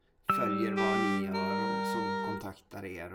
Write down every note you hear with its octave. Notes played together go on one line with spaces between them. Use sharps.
G3 E6
G4
A#4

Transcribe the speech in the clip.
följer vad ni gör och som kontaktar er?